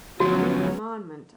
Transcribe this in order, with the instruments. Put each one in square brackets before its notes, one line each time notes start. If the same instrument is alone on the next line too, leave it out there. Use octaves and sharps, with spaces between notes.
[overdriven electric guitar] D2 F3 [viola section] F#3 B3 C#4 [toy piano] F#4